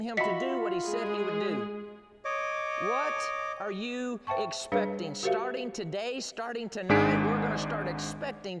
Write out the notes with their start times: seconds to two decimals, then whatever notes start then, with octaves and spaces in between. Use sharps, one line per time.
0.17 F4 F#4 D#5 E5 B5 B6 C#7
0.87 G#3 G#4
2.25 C#5 D#5 D6
4.27 C5 E5 G5 A5 C#6
4.72 G3 D4 G#4 B4 C#5 F5
5.23 F#4 G4 A#4 C5 E5 F5
6.89 G#1 G#2 D4 G#4 B6 D7